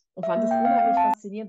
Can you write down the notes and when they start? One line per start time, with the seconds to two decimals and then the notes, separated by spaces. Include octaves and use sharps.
0.23 E5
0.36 A#3
0.51 G5
0.65 F5
0.84 C4
0.97 A5